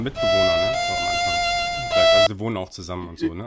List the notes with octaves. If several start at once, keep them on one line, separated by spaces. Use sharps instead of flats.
E5
F5
E5